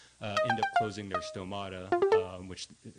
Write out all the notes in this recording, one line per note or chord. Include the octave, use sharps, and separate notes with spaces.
D#5
G5
G5
F5
D#5
F4
G4
A4